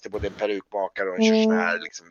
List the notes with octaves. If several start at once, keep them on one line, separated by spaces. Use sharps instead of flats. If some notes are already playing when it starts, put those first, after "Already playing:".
A3